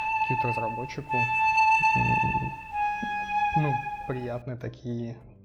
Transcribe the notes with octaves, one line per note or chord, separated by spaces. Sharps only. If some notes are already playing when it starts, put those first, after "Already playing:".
Already playing: A5
A5
G#5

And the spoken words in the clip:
Qt-разработчику ну, приятны такие